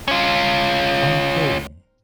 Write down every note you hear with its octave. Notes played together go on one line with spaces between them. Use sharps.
C#4 F4